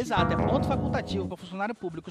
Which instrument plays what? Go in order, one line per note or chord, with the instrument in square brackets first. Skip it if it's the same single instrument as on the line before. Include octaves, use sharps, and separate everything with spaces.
[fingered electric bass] D2 G2 A#2 [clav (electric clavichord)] E3 A#3
[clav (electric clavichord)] E2 G#2
[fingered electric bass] F#2